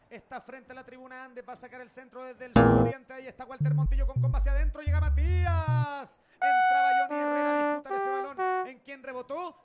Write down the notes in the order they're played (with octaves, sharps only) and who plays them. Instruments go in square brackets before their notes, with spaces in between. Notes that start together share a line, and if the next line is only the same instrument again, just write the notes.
[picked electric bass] A#1 A3 C4 [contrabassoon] E2 [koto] A#2
[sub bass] D3
F#1
B2
G1
E2
C#2
E2
F2
B2
[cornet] F#5
D4
G4
F#4